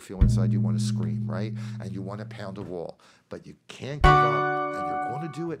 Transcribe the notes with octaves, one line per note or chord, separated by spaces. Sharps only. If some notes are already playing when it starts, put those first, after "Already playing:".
A#2 G#3
D3 F#4 D5 F#5 B5 C#6 D6